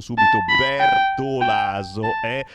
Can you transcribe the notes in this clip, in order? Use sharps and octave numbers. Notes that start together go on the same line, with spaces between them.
A5
B5
G5
G5
A5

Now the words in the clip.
subito Bertolaso. Eh?